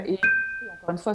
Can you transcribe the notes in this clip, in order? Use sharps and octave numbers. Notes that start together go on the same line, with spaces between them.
G6 D#7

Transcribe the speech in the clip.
mm-hmm. et c'est encore une fois,